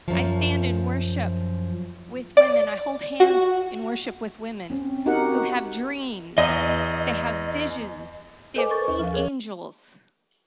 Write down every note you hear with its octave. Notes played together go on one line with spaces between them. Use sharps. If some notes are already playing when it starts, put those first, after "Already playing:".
F#2 F3
D5
F#4
C4 C#4
C4 D#4 F#4 G4 A#4 F#5
E2 D#5
A4 B4 C5 D#5 G#5 D6
A4 A#4 C#6 A6
D#2
F3 F5
G#4 A#4 C#5